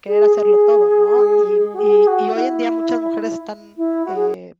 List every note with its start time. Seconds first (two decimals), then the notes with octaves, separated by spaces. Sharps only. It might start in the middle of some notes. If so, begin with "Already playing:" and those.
0.08 G#4
0.36 G#4
1.73 F#4
1.78 G#4
2.07 F#4
2.35 E4
3.77 E4
4.05 F#4
4.15 G#4